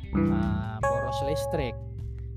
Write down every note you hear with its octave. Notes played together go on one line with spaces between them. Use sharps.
C#2 G2 E3
C#5 G#5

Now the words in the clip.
uh, boros listrik.